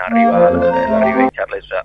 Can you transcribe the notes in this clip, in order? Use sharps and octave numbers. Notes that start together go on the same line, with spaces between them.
A#3
F3
F2
C5
A#5
A3
G4
C4